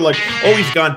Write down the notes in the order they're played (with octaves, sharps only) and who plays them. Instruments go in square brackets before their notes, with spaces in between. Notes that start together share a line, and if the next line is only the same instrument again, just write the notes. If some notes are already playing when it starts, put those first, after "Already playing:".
[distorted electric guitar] G#3
A#3
B2